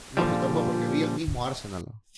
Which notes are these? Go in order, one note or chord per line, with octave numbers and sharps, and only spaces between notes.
A#2 D3 F3 G3